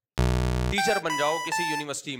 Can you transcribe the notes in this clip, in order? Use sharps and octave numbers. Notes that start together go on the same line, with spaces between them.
B1
G5
B5
A5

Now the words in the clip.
ٹیچر بن جاؤ کسی یونیورسٹی